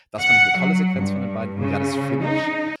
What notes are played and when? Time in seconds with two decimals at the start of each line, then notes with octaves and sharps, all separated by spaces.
0.20 F#5
0.58 F#3
0.98 G2
1.60 C#3
2.23 D#4